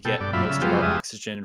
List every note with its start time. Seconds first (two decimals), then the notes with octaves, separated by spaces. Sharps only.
0.05 B2 A4 G5
0.21 G2 D5
0.33 F#2 F4 E5 B5
0.49 C#3 E6
0.61 F3 F#3 G#3 B3 F4 G4
0.82 F2 G3 G#3 E5 D#6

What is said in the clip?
get most of our oxygen